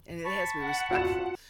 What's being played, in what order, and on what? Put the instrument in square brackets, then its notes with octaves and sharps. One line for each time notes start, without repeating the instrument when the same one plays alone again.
[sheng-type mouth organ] A5 B5 C#6
[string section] F#5
[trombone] F4 [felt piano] F#4 E7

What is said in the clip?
And it has to be respectful.